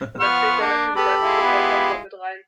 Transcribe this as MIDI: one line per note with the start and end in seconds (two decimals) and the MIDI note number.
0.20 0.60 53
0.20 0.56 59
0.20 0.71 78
0.20 0.60 85
0.20 0.60 89
0.60 0.85 58
0.60 0.92 62
0.96 1.15 59
0.96 1.92 67
0.96 1.41 69
0.96 1.92 83
1.21 2.05 56
1.21 2.05 64
1.21 2.05 65
1.42 1.89 59